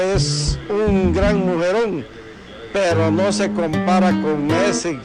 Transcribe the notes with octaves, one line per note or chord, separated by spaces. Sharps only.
D3
E4
D#3 G3
E2
F3 B3
G#2
G3
D#4
A#3 B3 E4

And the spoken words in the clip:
es un gran mujerón, pero no se compara con Messi,